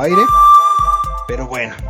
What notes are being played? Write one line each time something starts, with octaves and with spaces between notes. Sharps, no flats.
D6